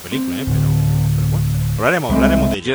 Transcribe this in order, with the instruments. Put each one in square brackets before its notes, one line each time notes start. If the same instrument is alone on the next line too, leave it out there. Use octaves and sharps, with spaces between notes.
[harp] C4
[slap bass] D1
[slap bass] C2 [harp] E3 G#3 C4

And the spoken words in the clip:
película, ¿eh? pero, pero bueno, hablaremos, hablaremos de ello.